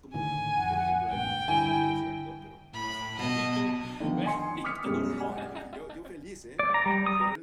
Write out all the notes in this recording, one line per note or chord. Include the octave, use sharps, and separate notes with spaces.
A2 D3 D#3 G#5
F2 F#5
C#2 G2 A#2 G5
G2 D3 E4 G#5
A2 B5
B1 B2 D#5 A5
D3 D#3 F3 B3
D#5 G#5 C6 C#7
D6 D#6 F6 B6 C#7
F#2 B2 G3 G#3
D5 D#5 F#5 G#5
D5
A#5
G3
D#6
A#5